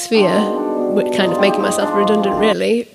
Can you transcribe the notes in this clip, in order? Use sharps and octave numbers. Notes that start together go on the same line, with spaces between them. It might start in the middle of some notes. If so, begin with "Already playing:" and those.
Already playing: F4
D#3 G#3 C4 D4
B2
G3 D4
B2
G3 D4
G#2 D#4
F4
F3 G#3 G4
G4
G#2 D#4
F3 G#3 D4
G#2
D#3 G#3 C4
D4